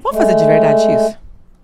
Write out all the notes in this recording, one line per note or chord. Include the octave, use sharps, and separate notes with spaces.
G#3 A3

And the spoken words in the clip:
Vamos fazer de verdade isso?